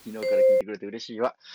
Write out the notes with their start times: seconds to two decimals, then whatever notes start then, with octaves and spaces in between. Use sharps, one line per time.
0.23 C5